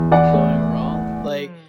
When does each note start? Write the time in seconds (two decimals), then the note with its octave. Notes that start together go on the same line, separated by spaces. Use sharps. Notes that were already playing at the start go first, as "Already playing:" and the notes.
Already playing: E2
0.11 E3 D5 F#5
0.33 A3